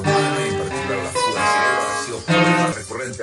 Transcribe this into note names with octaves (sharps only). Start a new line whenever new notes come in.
D3 G4
C3
B4
G#3 A#3 C#4
E3 F3 D#4